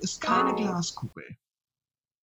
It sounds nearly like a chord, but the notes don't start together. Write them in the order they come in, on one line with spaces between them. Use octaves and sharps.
D#4 B3 F#3 G#4 A4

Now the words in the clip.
ist keine Glaskugel.